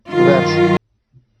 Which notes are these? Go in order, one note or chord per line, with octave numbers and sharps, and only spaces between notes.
G2 D#3 F#3 F4